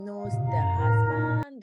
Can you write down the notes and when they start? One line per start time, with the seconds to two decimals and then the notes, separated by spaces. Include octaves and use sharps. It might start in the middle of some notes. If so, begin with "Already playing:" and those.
Already playing: D#4
0.18 F5
0.25 A#2
0.33 C3
0.47 A2 A#5
0.55 F#2
0.77 A2 A#4
1.05 A#2 D#4